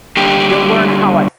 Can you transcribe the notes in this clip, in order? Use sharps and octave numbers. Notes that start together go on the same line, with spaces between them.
D3 G3 A#3 G4